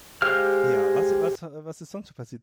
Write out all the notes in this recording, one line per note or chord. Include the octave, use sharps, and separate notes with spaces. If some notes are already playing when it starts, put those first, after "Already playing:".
G#3 G4 C5 F5 F6